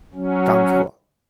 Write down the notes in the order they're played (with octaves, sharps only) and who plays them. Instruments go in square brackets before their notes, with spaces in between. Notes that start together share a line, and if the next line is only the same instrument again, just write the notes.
[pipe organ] F#3 C#4